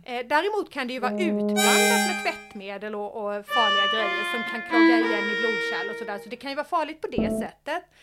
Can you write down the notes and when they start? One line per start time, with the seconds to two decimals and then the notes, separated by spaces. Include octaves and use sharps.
1.00 G#3
1.58 G#4 G5
3.49 D5
3.99 F4
4.71 E4
5.03 A#4
7.18 A3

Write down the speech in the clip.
Eh, däremot kan det ju vara utblandat med tvättmedel och, och, farliga grejer som kan klogga igen i blodkärl och sådär. Så det kan ju vara farligt på det sättet.